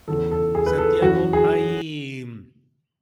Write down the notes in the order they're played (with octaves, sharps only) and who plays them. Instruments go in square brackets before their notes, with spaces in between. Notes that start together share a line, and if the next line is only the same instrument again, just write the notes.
[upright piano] E2 C#3 E3 A4
A4
G#4
B4
A4
F#2 E3 F#4
G#4